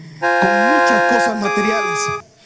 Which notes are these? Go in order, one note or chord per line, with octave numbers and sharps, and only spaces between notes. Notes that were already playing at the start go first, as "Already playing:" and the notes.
F4 C5 G#5 A#5
G#4 D6 D#6